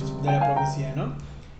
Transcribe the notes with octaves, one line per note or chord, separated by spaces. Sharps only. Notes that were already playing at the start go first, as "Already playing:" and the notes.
Already playing: C#2 C3 G3
G5
F5 G#5
G5 A#5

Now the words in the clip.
de la profecía, ¿no?